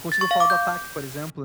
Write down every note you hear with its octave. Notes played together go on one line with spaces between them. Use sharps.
A6
C#6
F5
D6
G6